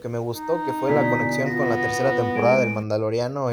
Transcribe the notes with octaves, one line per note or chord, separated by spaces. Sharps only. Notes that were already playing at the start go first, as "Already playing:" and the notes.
D#4
B2 D3 E3 D5 G#5 B6
B3 F4 A#6
G#3 G#5 D7